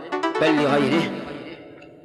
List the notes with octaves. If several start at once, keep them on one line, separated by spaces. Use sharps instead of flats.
D4 F#4
E4 G4
F#4 A4
F#4 A4
B3 D4
A3 C#4
A3
G3 B3